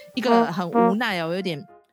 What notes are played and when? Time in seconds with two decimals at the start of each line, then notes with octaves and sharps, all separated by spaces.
0.28 A#3
0.74 A#3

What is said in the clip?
一个很无奈哦，有点